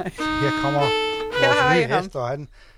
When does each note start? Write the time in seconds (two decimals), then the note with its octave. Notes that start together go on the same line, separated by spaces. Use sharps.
0.18 D#4
0.80 A4
1.32 B4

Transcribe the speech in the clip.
Her kommer vores Her nye hest, og han,